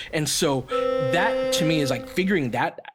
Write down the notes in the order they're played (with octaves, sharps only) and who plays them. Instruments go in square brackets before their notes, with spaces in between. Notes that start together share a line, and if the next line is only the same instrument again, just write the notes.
[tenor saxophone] C4 [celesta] B4 C5 E6